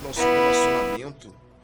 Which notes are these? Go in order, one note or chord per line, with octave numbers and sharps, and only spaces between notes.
B3 E4